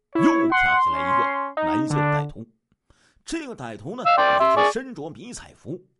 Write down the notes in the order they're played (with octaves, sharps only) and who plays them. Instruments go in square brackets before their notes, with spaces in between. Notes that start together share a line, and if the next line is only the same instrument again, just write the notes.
[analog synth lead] E4 [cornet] C#5
[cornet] F#5 [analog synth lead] C6
[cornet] C#4
[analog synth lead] D#4
[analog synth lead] D3 [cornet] D4
[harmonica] F5 E6
D5 G5 C6
E5 C6
G#4 D5 C#6